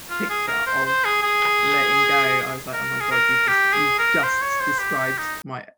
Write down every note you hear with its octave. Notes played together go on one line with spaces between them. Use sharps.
F4
G#4
A#4
C5
C5
G#4
G#4
A#4
G#4
A#4
G4
G#4
A#4
C5
C#5
C5
G4
G4
D#4